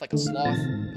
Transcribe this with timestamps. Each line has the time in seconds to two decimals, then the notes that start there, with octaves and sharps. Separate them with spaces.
0.13 D3 D#3 A3
0.26 F5
0.45 A#2 F3 C4 A5 A6 A#6
0.57 C3 D#3
0.72 G#2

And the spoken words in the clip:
like a sloth. It